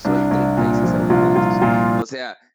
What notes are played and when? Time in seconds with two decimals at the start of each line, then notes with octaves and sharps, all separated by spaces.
0.05 C2 D4
0.31 C2
0.57 A#2
0.84 F3
1.10 C2 F4
1.36 C2 F4
1.61 A#2 F4